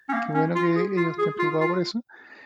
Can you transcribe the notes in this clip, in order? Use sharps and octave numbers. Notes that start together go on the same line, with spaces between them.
C#4
A#3
C#4
F4
G#4
F4
G#4
F4
F4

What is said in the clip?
que bueno que ellos estén preocupados por eso.